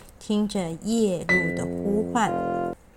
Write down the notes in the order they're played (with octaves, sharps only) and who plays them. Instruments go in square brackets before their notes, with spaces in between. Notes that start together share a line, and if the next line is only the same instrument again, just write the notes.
[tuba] F2 [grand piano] B6
[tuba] F1 [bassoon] F4